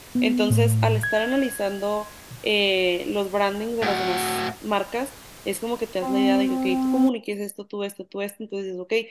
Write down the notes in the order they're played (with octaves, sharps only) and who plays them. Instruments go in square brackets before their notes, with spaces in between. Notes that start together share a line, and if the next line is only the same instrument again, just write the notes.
[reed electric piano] B3
A2
G#6
[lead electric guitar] A2 F#4
[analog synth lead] C4